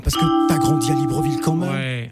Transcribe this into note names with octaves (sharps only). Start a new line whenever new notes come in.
D4 E4 G5